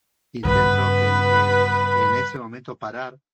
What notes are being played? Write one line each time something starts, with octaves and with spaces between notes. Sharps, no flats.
G2 C#3 B3 B4